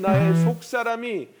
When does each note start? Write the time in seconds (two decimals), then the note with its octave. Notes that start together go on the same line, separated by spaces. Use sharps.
0.07 G#3
0.14 C3
0.20 E3